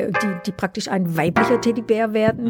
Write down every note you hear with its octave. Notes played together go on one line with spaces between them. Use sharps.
G#4 C5 D5
A#1 A#2 A#3 E4 F#4 G4